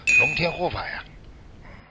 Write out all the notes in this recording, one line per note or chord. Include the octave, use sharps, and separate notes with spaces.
D#7 E7